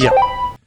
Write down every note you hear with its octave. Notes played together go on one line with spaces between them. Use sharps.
D#5
A5
C5
G5
B5